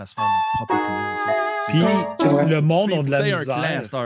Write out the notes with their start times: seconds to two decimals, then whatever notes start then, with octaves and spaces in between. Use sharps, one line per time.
0.18 A5 C#6
0.70 D#4 F#4 G#4 A#4 F#5 A#5
1.28 E5 F#5
1.82 A3 D5 A#5
2.19 F#3 C#4 E4